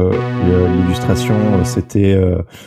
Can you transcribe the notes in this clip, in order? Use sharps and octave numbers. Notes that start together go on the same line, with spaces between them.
B2 B3 F#4